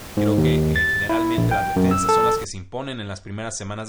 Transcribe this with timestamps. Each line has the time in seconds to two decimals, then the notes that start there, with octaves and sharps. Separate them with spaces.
0.17 G#2
0.37 D#2
0.76 A6
1.09 E4
1.37 A#1
1.51 G5
1.76 F#2
1.91 E6
2.09 A4